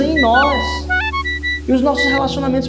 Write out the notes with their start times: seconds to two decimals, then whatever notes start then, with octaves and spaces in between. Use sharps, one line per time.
0.16 B6
0.34 F#6
0.43 C#6
0.52 B5
0.89 F#5
1.01 A5
1.12 C#6
1.25 B6
1.43 B6
1.98 B6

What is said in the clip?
em nós. E os nossos relacionamentos